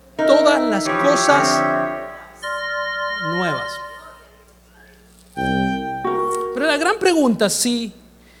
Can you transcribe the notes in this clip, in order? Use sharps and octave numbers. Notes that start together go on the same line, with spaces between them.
D#4 A#4 E5
E3 F3 G4 C#5
D3 F3 C4
D5 C6 F6 A#6
C2 G5
F#4 A#4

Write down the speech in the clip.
todas las cosas nuevas. Pero la gran pregunta, si,